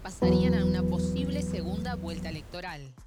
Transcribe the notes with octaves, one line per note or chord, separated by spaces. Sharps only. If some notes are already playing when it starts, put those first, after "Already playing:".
E2 E3 F#3 B3 B4